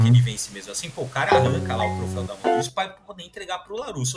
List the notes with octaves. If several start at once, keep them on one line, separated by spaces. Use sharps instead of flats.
F#2 G4 C5 G#5
C#4
G#5 A#6 C7
C4 F4 A4 F5 F#5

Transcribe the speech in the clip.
que ele vence mesmo assim, pô, o cara arranca lá o troféu da mão do Luiz para poder entregar pro Larusso.